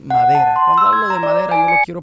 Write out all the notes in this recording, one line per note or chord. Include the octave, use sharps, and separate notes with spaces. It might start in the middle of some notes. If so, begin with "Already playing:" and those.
F#5
A5
C6
E6
G#6
A#5
D5
G#5
C#7